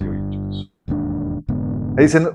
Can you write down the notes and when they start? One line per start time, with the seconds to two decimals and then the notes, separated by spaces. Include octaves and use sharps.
0.01 G1 G2
0.88 E1 D#2 G#2 D4
1.48 F1 G#2 D3 B3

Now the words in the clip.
de hoy, chicos. Ahí dicen,